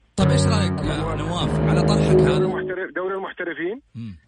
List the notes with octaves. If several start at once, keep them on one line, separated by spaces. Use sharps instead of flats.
F#2 D3 C#5
G#1
G#1 D2 D#3
F#4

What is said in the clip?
طيب إيش رأيك نواف؟ على طرحك هذا. دوري المحترف دوري المحترفين؟ مم.